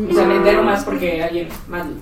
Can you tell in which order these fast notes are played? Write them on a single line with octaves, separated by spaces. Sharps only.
F4 G#4 B4 G4 D#5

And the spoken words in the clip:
O sea, me entero más porque alguien más